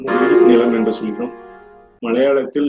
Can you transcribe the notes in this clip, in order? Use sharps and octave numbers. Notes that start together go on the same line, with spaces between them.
G3 A#3 F4 F#4 G#4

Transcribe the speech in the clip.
மொழியில் நிலம் என்று சொல்கிறோம். மலையாளத்தில்